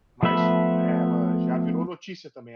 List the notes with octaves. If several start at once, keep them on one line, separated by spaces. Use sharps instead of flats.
F3 A3 B3 E5 B5